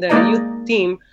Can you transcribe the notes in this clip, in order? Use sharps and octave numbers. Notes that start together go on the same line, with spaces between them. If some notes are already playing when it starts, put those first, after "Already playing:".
G#3 A#3 D#4 D5 D#5 A#5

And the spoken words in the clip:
the youth team